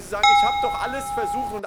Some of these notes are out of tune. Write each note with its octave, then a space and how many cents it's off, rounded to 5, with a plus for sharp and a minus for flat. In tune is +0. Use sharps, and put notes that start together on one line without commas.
G#5 -30 E6 +0